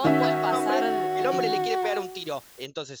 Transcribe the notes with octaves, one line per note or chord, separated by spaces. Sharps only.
D#3 C#4 F#4 E5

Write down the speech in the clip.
todo puede hombre, pasar. el hombre le quiere pegar un tiro. Entonces,